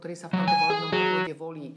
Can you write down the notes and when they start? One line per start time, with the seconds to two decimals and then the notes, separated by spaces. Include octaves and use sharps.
0.33 F#3
0.48 G#5
0.70 G#4
0.92 F#3